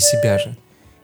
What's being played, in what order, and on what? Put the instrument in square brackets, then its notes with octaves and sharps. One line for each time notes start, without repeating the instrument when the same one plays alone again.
[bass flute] D5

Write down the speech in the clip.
себя же.